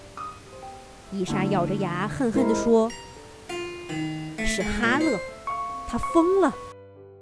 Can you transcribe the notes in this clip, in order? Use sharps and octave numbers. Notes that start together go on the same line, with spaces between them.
D#6
D3 E3 A3
G#3 C4 E4 A#4 C7
A#5
F4
D#3
A3
G#3
A#2
C5
C#6
C#6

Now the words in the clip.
伊莎咬着牙，恨恨地说：“是哈勒，他疯了。”